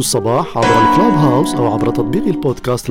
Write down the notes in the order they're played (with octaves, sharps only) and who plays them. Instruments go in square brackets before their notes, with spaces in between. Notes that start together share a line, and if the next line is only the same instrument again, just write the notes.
[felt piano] G4
[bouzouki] F#3 [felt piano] A#3 C5 [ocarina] D4 [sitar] E4 B4